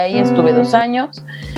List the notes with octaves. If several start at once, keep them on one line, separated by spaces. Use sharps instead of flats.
C3 B3